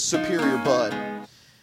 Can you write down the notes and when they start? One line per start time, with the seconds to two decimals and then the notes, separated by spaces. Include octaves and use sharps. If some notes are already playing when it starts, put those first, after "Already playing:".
0.14 F3 D#4
0.39 A#3 C#4
0.65 F3 D#4
0.91 G#3 B3